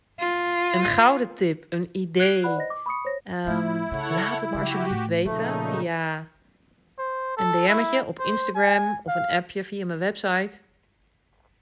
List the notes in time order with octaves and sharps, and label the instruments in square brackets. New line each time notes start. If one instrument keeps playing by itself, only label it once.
[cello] F4
[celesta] F#6 G#6 C7 D7 F7
E4 B4 D5 F#5 B5 F#6
C5 D#5 A#6
D6
B5 C#6 D#6 C#7
C5 C#5 A#6
[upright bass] A2 [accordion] E4
[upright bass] C#3 [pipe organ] A4 C#5 F#5
[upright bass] C#3 F#3 [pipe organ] F#4 G4
[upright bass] A2
[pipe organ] A#2 C#3 D#4 [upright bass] F3 [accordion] A3
[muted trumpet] C5
A4
E4
C5
G#5
F5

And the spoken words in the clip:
een gouden tip, een idee, um, laat het maar alsjeblieft weten via een DM'tje op Instagram of een appje via mijn website.